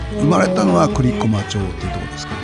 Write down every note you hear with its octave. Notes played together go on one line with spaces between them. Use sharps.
G#3
F#3
G#3
G#3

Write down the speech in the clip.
生まれたのは栗駒町っていうところです